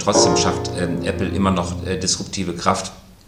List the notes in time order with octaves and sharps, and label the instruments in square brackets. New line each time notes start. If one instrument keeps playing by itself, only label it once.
[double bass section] F2 A#2 [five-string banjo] D4 [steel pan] F4 G#4 A#4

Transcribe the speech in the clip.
trotzdem schafft ähm, Apple immer noch äh, disruptive Kraft